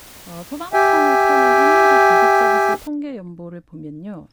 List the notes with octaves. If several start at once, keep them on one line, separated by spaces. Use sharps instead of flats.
G4 E5 G5 G#5